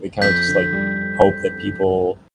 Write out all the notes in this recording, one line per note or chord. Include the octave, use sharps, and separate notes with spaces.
F2 G6 B6
D3
G3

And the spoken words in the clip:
They kind of just like hope that people